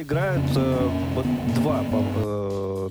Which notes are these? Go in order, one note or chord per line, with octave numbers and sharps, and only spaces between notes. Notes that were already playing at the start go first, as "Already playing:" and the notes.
C#3
F2 C#4
C4
B3
F2 C4
C4
F2 C#4
C3
D3 B3
G2 A#3
G2 C4
G2 B3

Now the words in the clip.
играют э, вот два, по- э,